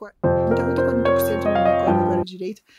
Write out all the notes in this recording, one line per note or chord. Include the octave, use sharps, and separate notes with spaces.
F2 C3 F3 C5
A#4
C5
C#5
D#5
F5
D#5
G2 F3 G5